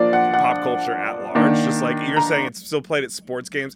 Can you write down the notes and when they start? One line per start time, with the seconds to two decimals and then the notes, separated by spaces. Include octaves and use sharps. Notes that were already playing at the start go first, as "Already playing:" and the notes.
Already playing: F3 A#3 D4 D5
0.13 F#5
0.34 F#5
1.35 D#3 A#3 D4
2.17 A#5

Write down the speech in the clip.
pop culture at large. Just like you're saying, it's still played at sports games.